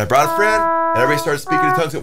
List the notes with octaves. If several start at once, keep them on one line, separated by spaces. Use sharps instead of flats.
E4
F#4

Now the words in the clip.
I brought a friend, and everybody started speaking in tongues at